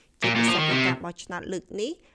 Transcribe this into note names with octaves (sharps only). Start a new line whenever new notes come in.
A#2
A#2
F3
D#3
C3